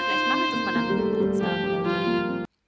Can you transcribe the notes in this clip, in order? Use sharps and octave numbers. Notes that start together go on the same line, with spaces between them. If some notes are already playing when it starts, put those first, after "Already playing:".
Already playing: F4 C5
D#4
C4
A#3
A#3
G3
A3
A3
G3
F3 G4
F3
G3 F4
A#3
C4